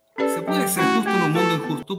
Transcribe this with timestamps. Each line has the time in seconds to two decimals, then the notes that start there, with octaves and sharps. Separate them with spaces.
0.18 C#4 G4 A4 B4 D5
0.47 F#3 G4
0.77 A3 C#4 E4 F#4
1.06 A3 G4
1.35 E4 A4 B4
1.64 B3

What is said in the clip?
¿se puede ser justo en un mundo injusto?